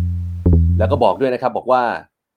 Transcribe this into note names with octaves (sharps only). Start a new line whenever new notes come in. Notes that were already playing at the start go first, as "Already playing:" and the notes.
Already playing: F2
F2
E2
F2
F#2